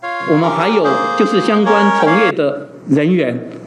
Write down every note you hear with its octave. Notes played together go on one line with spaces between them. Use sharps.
F4 C#5 F5
C#4 G4 A#4
A#3 G#4 C5
A#3
C#4 A#4 C#5
G5
A#3 C#5 F5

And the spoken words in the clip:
：“我们还有就是相关从业的人员，